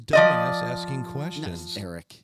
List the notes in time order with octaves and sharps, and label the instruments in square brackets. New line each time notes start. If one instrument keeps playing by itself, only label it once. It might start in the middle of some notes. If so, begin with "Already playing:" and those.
[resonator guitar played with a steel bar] F3 D5 D#5